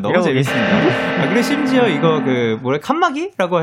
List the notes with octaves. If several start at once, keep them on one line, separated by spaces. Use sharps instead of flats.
A3 C4 A#4 C5 D5 D#5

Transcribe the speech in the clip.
너무 재밌습니다. 아, 그래, 심지어 이거 그, 뭐래, 칸막이라고